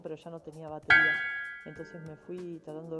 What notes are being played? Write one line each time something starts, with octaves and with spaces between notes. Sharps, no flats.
F6 G6 G#6 B6 C#7